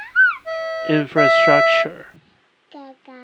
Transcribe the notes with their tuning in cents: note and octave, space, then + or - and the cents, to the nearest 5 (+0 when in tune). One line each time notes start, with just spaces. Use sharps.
E5 -25
E5 +5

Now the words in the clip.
infrastructure